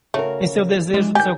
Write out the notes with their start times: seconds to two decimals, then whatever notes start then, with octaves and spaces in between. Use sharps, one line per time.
0.14 C#3 A3 F#4 A#4
0.94 E3 G#3 D4
1.15 D#3 G4 D5 G#5 G6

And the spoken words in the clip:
Esse é o desejo do seu